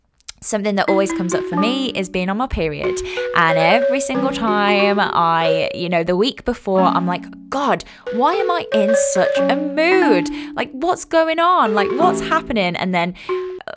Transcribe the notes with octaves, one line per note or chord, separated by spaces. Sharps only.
E4
E4
F#4
G3 D4
F#4
B4
C#5
D5
C#5
C#5
E3 G3 C#4 B4
F#4
F#4
G4
B4
C#5
F#3 A3 C#4
B4
A4
B4
C#5
C#5
D5
C#5
D5
F#3 C#4 C#5
E4
D4
A4
G4
F#4
E3 A3 C#4 G4
F#4